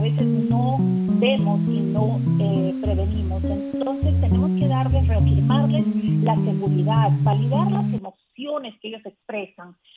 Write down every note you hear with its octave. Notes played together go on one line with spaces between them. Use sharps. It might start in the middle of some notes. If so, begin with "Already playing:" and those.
Already playing: D3
A#3
C3
F#3
G#3
E3
A#3
C3
E3
C4
E2
E2
C#4
C#4
F2
F#3
C3
E2
C#3
A3
G#3
D#3
G3
D3
C#3
C#3
G#3